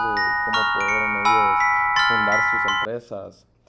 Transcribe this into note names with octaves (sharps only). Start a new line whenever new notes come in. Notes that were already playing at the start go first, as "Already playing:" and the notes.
Already playing: G#5 B5 D#6 F#6
A#6
A#5 C#6 F6
D7
C#7
G#5 B5 E6
B6
C6 F6 A6
B6
C6